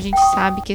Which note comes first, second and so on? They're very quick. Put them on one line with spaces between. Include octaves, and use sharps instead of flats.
G5 D#6 C#6